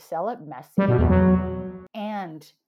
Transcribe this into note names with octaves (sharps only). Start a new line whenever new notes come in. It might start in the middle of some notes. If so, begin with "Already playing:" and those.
G3
B2
E2
F#3